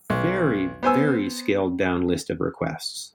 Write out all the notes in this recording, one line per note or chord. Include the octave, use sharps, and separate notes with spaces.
B1
B3 C5 G#5 E6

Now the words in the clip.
very, very scaled down list of requests.